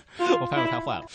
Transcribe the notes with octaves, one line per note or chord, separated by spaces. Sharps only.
F4
E4